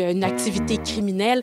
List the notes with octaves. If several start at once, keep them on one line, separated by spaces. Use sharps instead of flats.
B2
D#2